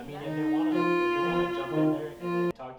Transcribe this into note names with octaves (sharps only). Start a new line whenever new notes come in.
D#3 D#4
F3 F4
F3
D#3
F3 F4